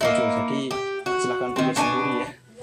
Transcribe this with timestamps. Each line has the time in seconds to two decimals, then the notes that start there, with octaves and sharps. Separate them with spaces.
0.01 A#3 D#4 E4
0.71 G4
1.06 F#4
1.56 D#3 C4
1.76 B2 D4 G#4 G#5